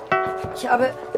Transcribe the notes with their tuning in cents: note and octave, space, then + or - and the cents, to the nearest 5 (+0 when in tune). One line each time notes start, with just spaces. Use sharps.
F#4 +30 E5 +0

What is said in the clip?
Ich habe